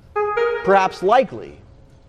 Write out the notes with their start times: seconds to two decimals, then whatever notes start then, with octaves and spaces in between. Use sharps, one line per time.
0.16 G#4
0.37 A#4